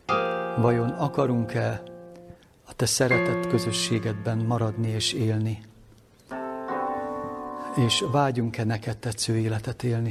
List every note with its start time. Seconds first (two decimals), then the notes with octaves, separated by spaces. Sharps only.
0.09 F3 A#3 G4 G#4 F5
3.11 F3 C#5 C7
6.31 C3 A4
6.68 D3 B3 C4 F#4